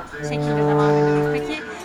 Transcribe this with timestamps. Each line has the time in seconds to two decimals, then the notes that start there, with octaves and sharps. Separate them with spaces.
0.21 D3